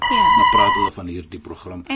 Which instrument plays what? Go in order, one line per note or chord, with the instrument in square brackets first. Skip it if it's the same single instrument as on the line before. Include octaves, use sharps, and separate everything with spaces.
[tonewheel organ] B5